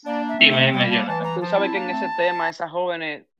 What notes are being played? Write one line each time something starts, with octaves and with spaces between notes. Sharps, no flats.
A#3 D4 D5
E5
A3 C4
E5
C4
G3 A#3 G5
A5
E3 A5
A#5
F3 A5
C4 E4
A#3 D4
A3 C4